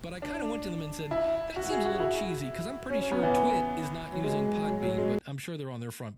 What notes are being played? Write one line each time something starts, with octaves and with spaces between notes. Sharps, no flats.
D4
E4
F#4
G#4
F#4
E4
C#4
C#4
B3
E3
F#3
G#3
F#3
F#3
G#3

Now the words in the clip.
But I kind of went to them and said that seems a little cheesy because I'm pretty sure TWiT is not using Podbean, but I'm sure they're on their front